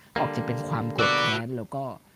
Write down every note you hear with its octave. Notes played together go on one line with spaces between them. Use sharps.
D3 G3 A#3
F#4 B4 D5 E6 F#6 D7